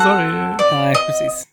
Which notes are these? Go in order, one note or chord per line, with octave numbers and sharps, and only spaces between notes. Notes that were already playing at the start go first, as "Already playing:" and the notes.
Already playing: C4 F#4 A4 F#5
D5
D#5